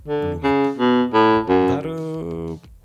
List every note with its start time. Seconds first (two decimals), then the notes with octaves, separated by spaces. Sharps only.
0.08 D3
0.44 C#3
0.79 B2
1.14 A2
1.49 F#2